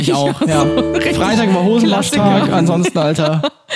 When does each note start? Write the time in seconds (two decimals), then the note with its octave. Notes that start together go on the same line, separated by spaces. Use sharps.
0.50 D#2 D#3 E4 A4 D5
1.33 F3 B3 A5
2.18 C#3 E3 G3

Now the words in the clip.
Ich auch, ja. So richtig Freitag war Hosenwaschtag, ansonsten, Alter,